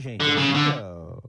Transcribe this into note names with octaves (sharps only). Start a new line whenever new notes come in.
D3
C#3
D3